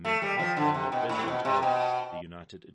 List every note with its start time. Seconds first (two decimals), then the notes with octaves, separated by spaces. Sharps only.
0.05 A3
0.22 G3
0.39 F3
0.57 D3
0.74 C3
0.92 B2
1.09 A2
1.23 C3
1.28 B2
1.45 C3
1.63 B2